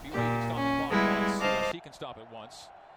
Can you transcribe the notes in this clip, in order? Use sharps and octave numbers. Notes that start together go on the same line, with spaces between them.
A#2 G4
C#4
G3 G#3 B3 E4
C5 D#5 F5 A5 D6